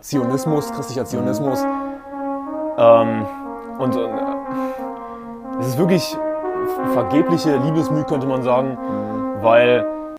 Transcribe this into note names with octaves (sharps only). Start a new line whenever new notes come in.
C4
A#3
D#4
C#4
C#4
D#4
C#4
A#3
C4
C#4
C4
A#3
C4
D#4
D#4
F#4
C4
C4
C#4
C4
A#3
C4
C4
D#4